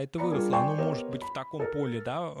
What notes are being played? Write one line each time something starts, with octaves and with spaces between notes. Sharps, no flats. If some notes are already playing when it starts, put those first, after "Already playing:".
B3 D5 A#5 B5 C#7
G3 D4 F4 G#4 A#4
C5 D5 G5 G#5 C6 C#6
B3 G4 A#4 C5 C#5 D#5
B5
A4 A#4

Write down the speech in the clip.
это выросло. Оно может быть в таком поле да,